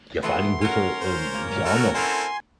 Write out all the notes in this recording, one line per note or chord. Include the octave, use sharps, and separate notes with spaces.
E3 A3 B3 F#4 C6
A3 C#4 F#4 A#4
C5
A#3
A3 F#4 F6
C4 E4 F#4 A4 G#5 C6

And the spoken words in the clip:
Ja, vor allen Dingen Büsse ähm, ist ja. ja. auch noch.